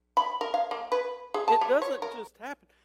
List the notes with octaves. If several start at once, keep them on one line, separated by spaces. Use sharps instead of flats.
B5
A#4
F5
A#3
B4
G#4
A5
G3
C#5
A#4